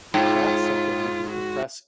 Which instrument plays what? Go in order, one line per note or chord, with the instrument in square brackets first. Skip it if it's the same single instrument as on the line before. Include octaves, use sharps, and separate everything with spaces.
[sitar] G#2 [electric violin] F4
[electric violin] F#4